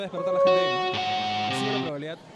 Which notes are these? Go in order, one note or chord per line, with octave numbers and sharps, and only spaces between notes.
C#5
F#4
G#2 F#5
C3